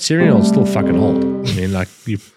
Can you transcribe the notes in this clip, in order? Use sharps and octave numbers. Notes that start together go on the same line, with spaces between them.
C3 G3 A3 G4
F2